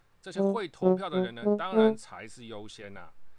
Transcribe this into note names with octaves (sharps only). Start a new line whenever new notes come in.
G3
F#3
F#3
G#3
A3